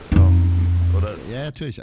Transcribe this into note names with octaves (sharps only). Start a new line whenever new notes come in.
F2 D#4